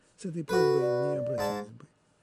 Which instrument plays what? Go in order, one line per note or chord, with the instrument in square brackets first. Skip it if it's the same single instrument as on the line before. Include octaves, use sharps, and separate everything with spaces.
[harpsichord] F#4 B4 [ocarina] A4
[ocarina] D5
[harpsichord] G#2 A5